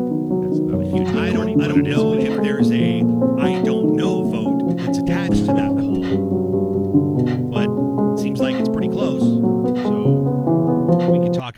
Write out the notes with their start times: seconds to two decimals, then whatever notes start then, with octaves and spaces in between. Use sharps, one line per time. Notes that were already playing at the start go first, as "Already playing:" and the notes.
Already playing: F#3 B3
0.11 D#3
0.30 F#3
0.51 D#3
0.73 F#2
0.93 F#3
1.14 A3
1.34 A3
1.55 D3
1.75 D3
1.97 A3
2.18 C4
2.38 G#3
2.59 A#2
2.80 F3
3.01 A#2
3.21 C4
3.42 F#3
3.63 A3
3.83 D#3
4.04 F#3
4.25 A3
4.46 C#4
4.66 F3
4.87 C#4
5.08 F3
5.29 G#2
5.48 C#4
5.70 C#4
5.90 F#3
6.11 G2
6.31 F#3
6.53 G2
6.74 G2
6.94 D3
7.15 B2
7.36 B2
7.56 G#3
7.77 C#4
7.98 G#3
8.18 G#3
8.39 C4
8.59 A3
8.80 F#3
9.01 C4
9.21 A#2
9.43 F#3
9.64 B3
9.85 G#3
10.05 C#3
10.26 B3
10.47 E3
10.67 B3
10.88 F3
11.08 F3